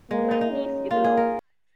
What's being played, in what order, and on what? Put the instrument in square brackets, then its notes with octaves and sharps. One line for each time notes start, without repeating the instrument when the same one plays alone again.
[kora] G#3 [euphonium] A#3
[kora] D#4
D#4
[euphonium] C#4
[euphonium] A#3 [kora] F4
[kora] G#4
A#4